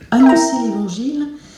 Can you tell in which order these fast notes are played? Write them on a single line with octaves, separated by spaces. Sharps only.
E5 A#4 G5 A#5 E4